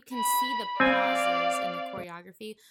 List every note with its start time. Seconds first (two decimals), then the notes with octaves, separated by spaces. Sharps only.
0.14 B5
0.80 C4 D5 F5 G#5